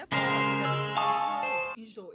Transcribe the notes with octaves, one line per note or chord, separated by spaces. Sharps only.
C#3 G#3 A#4 C5 F5
G#3 E6
F5 G#5 A5 C#6 D#6
C5